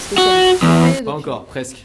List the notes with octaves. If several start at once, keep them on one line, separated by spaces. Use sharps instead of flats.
F#4
E2